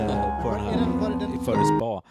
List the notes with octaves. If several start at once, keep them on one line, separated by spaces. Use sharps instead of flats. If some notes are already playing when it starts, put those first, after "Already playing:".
Already playing: C#2 C#3 G#3 C#4 F#5
G#5
A#5
F2 F3 B3
D#3 G#3 A#5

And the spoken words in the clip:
på var- den är här, den- var det den- i före spa.